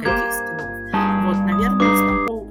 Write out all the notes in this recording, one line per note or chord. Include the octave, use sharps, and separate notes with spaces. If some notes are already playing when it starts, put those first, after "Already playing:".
A#3 G4 C5 G#6
G3 D#4 G#4 A5
D#6
G2 D#4 D6 C7